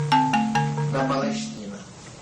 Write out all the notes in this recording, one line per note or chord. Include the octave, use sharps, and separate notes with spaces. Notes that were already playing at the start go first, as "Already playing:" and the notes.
Already playing: D3
C4 A5
A3 G#5
D3 G#5
D3
C4
A3